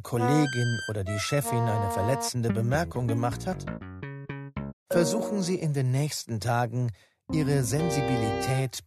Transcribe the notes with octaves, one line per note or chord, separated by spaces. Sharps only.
B3
G6
E5
E6
A#3
G3
E2
D#1
C#4
A#1
F#1
A1
F#2
C#3
C#3
C#2
F#3 A#3 D#4 C#5
B1 F#2 C4
A#2 G4